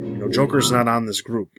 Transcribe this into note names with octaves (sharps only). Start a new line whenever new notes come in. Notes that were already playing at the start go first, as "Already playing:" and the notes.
Already playing: A#2 G#3 C#4
A#2 G#3 C#4
D#6
C#3 F#3 C#4 E6